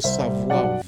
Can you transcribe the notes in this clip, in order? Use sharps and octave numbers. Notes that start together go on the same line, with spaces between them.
C2 C5 E5
G3
B1 D5 F#5